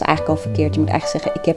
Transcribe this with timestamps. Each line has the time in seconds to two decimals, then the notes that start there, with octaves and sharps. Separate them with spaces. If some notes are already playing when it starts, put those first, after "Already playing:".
0.15 E2 B4 D5
0.29 F#2
0.45 A2
0.53 G2
0.62 F#2
0.72 G2
1.02 D5 F#5
1.24 D5 F#5